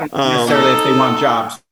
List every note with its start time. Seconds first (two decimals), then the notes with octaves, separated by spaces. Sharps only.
0.47 D#4 A4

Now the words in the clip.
don't Um, necessarily if they want jobs,